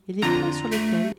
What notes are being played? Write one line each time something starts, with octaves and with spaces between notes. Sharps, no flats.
F2 D3 F4 A#5
A3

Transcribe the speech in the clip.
et les points sur lesquels